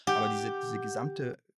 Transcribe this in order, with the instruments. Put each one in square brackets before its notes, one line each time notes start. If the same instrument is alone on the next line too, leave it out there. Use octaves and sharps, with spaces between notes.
[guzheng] G4 [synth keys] F#5 G6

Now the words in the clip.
Aber diese, diese gesamte